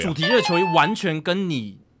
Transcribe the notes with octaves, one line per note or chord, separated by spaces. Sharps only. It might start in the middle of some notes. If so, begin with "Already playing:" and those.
D5
A#5
C5
G#5
A5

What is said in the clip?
主题的球衣完全跟你